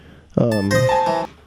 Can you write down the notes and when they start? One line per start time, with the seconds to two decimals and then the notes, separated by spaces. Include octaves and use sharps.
0.52 A5
0.71 C5 D#5 A#6
0.89 G#5 A5
1.07 E3